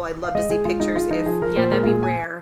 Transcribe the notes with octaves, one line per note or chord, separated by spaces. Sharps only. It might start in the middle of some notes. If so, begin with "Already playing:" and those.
F5
G#3 D#5
G#3 G#4
G#3 F4
G#3 D#4
G#3 F4
F3 D#4
F3 G#4
F3 A#4
A#2 C5
G#3 A#4
F4
A#2 G#4
G#5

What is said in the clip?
I'd love to see pictures if Yeah, that'd be rare.